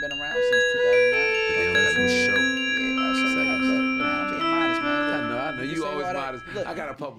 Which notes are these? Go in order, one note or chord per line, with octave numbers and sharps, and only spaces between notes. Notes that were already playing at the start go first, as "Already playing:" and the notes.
Already playing: G#6
F7
B4 G#6
G#6
B4 G#6
D7
A4 D7
F7
D7
G#6
B3 G#6
D7
C4 G#6
F7
C4 G#6
E6
D7
D7
C4 E6
E6
D4 E6
E6
E4 E6
G#6
D4 D7
E6
E6